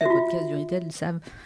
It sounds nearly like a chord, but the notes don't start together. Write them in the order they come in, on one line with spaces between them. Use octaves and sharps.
E5 F#4 F4